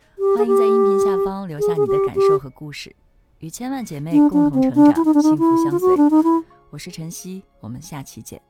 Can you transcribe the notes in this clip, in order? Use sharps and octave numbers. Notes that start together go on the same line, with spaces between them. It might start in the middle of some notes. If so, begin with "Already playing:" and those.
G4
G#4
G4
G#4
G#4
G4
G4
D4
D4
C4
D4
E4
D#4
D4
D#4
E4
F4
F#4
D4
D#4
E4